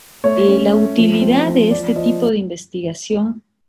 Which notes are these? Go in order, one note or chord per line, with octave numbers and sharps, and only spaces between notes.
A3 C#5
C#4
A3
F3
C4
F3
F3 D5
F3 D#5